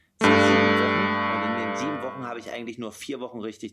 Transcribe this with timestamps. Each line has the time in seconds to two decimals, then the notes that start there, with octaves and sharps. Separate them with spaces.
0.21 G2 A3